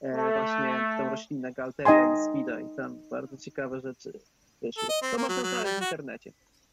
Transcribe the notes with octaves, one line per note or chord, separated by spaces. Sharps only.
A3
D#4 D#5 G5 G#5 C6
A4
D#5
C4
A#3
F#3
F#3
G3
F#4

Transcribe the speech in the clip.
właśnie tę roślinę Galteria inspida i tam bardzo ciekawe rzeczy wyszły. To można znaleźć w internecie.